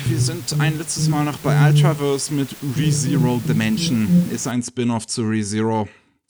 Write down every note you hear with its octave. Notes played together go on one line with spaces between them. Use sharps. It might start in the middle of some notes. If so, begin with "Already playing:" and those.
B2
D3
D#3
D3
D#3
D3
E3
D#3
D#3
E3
F3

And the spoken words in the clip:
Wir sind ein letztes Mal noch bei Ultraverse mit ReZero Dimension. Ist ein Spin-off zu ReZero.